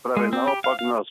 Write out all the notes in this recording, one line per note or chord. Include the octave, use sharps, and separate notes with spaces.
G#3
C4
G4
F5
F5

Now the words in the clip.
práve naopak nás